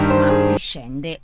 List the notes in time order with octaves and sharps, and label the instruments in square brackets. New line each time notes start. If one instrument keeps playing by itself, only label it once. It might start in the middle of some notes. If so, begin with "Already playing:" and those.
Already playing: [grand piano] G2 D#3 G3
C5
G#4